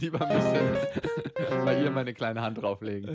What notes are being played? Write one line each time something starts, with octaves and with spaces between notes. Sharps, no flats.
F5
C3 F3 G#3 D#5
D#5
A#4
C5
C#5
A#4
C5
C3 F#3 C5
C#5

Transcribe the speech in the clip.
lieber ein bisschen bei ihr meine kleine Hand drauflegen.